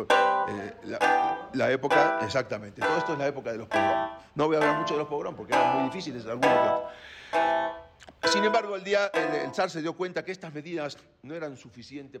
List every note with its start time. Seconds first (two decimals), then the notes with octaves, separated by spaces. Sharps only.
0.10 G3 C4 G4 B4
1.01 E3 B3 D4 G4
1.90 A3 E4 G4 B4
2.81 A3 D4 G4 B4
3.71 A3 E4 G4
4.61 A3 D4 F4
5.52 C3 E3 B3 D4
6.43 B2 G3 B3 E4
7.33 C3 E3 A3
8.23 A3 E4 B4
9.14 F3 B3 E4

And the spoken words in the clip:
eh, la, época, exactamente. Todo esto es la época de los pogroms. No voy a hablar mucho de los pogroms porque eran muy difíciles, algunos que otros. Sin embargo, el, día, el, zar se dio cuenta que estas medidas no eran suficientes